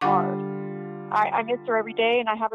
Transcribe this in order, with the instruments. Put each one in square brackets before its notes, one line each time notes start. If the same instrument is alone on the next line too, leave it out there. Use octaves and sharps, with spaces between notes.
[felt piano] D3 G3 F4 [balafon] F#5 C#6 D6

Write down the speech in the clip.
hard. I, I miss her every day, and I have